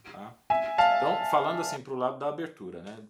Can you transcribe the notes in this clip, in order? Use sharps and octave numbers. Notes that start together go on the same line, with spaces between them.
E5 G#5
F5 A5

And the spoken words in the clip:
Tá? Então, falando assim para o lado da abertura, né?